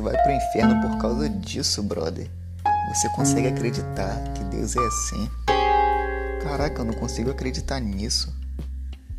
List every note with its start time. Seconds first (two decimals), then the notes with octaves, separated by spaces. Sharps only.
0.14 E5 F5
0.63 A3
2.66 G#5
3.19 C#3
4.78 D6
5.48 C#4 G4 G#4 C5